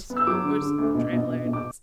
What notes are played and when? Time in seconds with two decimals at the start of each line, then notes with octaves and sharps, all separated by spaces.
0.10 B3
0.17 E6
0.27 F#3 D6
0.44 D3
0.61 D3
0.78 D2
0.95 B2
1.13 B2
1.30 B2
1.46 B2
1.53 D6